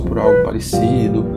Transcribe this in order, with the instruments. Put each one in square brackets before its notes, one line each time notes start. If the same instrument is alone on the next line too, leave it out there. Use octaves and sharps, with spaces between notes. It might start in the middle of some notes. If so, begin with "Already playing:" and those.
[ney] B4